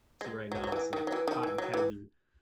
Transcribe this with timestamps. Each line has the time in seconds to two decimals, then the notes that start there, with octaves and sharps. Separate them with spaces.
0.21 G#3
0.52 F#3
0.64 F#3
0.72 E3
0.93 D#3
1.07 F#3
1.12 E3
1.28 D#3
1.43 E3
1.58 F#3
1.74 E3